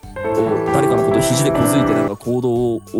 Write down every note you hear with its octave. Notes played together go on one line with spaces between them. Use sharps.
C5
A2 A4
E3 G3
A2 G4
E3 G3
C3 E4
E3 G3
C3 D4
E3 G3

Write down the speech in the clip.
を誰かのことを肘でこづいてなんか行動を